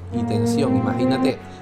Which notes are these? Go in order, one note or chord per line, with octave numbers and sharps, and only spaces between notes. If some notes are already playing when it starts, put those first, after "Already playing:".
A2 A#3
A#2 C4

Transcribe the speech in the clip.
y tensión. Imagínate,